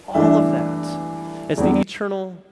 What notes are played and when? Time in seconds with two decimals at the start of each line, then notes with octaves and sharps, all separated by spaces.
0.14 G2 E3 A3 D4 E5
1.58 E2 D3 G3 C4 D5